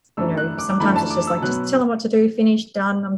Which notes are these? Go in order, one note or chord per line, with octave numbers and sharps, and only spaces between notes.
F#2 E3 A3 D4 E6
F#6
D6
D6
F#2 E3 A3 D4 B5
A5
D6
E6
B2 F#3 B3 F#6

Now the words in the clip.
You know sometimes it's just like just tell them what to do finish done i'm